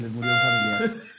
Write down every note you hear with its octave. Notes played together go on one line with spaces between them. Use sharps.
F5